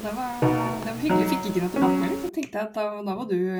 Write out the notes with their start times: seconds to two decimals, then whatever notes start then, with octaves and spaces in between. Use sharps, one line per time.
0.42 B2 B3 D#4
1.10 F#3 D#4
1.76 C#4
1.82 F#3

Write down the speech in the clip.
Det var, det var, hyggelig. Fikk ikke noe tilbakemelding, så tenkte jeg at da, da var du